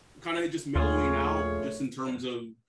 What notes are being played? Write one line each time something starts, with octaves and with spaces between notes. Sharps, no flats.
A#1 D#2 A3 F4 G#4 C#5